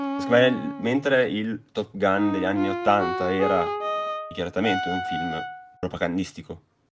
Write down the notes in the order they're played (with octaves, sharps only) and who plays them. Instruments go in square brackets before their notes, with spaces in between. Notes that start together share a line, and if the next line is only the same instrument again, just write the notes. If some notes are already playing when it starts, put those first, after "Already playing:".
Already playing: [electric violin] C#4
D#4
F4
F#4
G#4
D#5
F#5
F#5